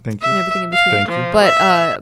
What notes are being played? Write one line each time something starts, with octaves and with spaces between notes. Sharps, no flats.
E5
F5
F3
E5